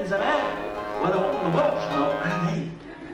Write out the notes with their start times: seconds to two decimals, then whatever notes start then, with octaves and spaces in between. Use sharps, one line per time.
0.17 G#2 F4
0.36 G#4 C5
0.56 G#2 F4
0.75 G#4 C5
0.94 G#4
1.14 C5 D#5
1.32 F2 G#4
1.52 C5 D#5
1.71 G#2 C5
1.91 D#5 A#5 D#6
2.10 C5
2.29 D#5 A#5 D#6